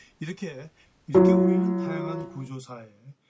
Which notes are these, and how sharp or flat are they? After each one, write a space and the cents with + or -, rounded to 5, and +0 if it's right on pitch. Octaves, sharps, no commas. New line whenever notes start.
F#3 +0 F4 -45